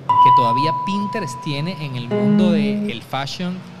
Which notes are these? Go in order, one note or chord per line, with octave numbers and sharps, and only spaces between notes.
B5
G#3